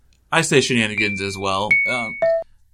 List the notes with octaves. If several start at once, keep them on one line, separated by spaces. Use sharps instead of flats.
D7
C#7
E5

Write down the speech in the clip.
I say shenanigans as well. Um,